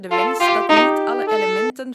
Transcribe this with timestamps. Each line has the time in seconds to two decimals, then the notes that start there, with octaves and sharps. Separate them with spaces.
0.11 F4 A4
0.40 F4 G4
0.69 D#4 G4
1.28 A4